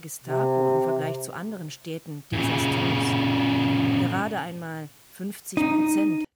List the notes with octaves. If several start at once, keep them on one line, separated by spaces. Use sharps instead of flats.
C3
A#2 C#3
D#4